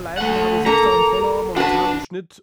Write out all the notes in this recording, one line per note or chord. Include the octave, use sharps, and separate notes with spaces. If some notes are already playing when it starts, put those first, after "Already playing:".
A3 F#5
A#3 A4 A#5
D4 F#4 B4 A5